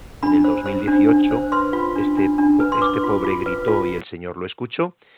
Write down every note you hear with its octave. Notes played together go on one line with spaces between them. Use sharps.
D4 B5
C5
C5
D4
D4
C5
B4 C6
F4
D4
D4
D4
B4
C6
B4 D6
F4
F4
B4
F4